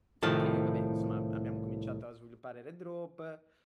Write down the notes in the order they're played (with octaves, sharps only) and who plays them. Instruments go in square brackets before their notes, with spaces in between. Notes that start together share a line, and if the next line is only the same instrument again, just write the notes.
[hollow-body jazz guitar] C2 A2 D#3 F3 A4